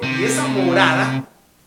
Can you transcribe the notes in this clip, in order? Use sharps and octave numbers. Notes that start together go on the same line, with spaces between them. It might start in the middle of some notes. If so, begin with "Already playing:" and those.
C3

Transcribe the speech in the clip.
Y esa morada